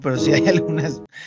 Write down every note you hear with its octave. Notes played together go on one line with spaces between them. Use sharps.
G#2 E3 G#3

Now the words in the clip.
Pero sí hay algunas,